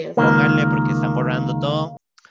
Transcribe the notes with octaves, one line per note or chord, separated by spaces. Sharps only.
C#2 D#3 A#3